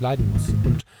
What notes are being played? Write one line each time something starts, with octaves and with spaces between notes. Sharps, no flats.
G#1
D#3
G#2
A#2 D#3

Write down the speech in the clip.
leiden muss. Und